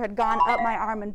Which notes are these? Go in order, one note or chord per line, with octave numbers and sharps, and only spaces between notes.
G#5
C#6
B5
F#5
F5